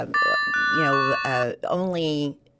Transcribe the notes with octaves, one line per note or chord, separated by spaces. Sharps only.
D6 A6
F#6
C#6